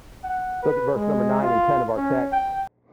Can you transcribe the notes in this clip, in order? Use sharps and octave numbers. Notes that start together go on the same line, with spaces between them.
F#5
B4
G#3
F4
C#4
G5